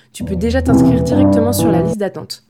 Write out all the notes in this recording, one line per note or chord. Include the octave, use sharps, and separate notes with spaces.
E2
C3 E3
G2
E3